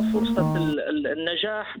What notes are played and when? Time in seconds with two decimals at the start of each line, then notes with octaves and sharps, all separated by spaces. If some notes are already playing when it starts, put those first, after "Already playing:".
Already playing: A3
0.15 A#3
0.38 D#3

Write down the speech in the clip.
فرصة النجاح